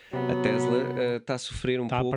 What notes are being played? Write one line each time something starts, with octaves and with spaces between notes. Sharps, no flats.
C3 F#3 B3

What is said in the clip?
A Tesla uh, está a sofrer um está pouco.